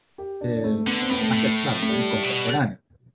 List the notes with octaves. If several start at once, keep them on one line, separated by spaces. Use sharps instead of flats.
G4
D4
A3
D3 B3
C4
A2 B3
A3
A2
A3
G3
B2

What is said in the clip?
eh, más que actual, muy contemporáneo,